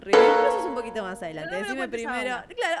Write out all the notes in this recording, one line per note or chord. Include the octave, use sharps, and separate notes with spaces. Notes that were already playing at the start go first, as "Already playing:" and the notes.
A#3 A4 B4 C#5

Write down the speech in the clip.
review, pero eso es un poquito más adelante. No Decime primero. ahora. Claro,